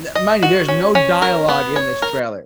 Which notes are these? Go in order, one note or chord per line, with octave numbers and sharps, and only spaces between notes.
D#5
F#4
C#4
C#4
A#4
B3
C#5
A#4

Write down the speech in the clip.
mind you, there's no dialogue in this trailer.